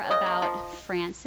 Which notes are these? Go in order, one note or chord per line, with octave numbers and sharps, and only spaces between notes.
C#3 D#5
A#3
F3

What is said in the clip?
about France